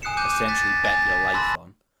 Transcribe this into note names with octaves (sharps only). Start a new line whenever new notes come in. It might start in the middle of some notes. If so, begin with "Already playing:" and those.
G#5 D#6 F#6 C7 C#7 E7
D6 F#6 G6 D#7
F#6 A6 B6
G#5 A6 B6
G#5
A5 B5 C6 E6 F#6 A#6